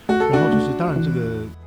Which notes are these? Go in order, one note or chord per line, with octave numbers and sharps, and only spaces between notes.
A3 F#4
A4
D4 F#4
A3
E3